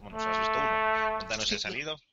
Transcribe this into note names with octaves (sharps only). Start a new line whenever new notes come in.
A3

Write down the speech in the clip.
Bueno, solo has visto uno. Cuéntanos si ha salido.